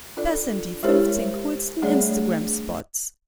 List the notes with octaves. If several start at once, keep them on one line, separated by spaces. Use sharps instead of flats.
D4 F4 A4 D5
G#3 E4 G4 A#4 C5 C#5
G3 A3 D4 G#4 C#5 D5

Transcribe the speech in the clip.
das sind die 15 coolsten Instagram-Spots.